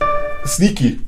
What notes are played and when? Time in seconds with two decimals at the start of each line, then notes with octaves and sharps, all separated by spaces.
0.01 D5